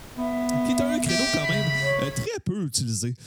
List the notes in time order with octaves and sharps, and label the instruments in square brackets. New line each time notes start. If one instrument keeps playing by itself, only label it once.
[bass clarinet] B3 [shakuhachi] E5
[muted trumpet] G4 [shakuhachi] E5
[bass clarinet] C#3 [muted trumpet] B5
[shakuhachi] C#5